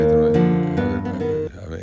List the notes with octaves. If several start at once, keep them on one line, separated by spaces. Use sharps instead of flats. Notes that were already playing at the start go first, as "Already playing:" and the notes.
Already playing: D#2 A#3
D3 F3
G2 B3
B3
C4
D#3 B3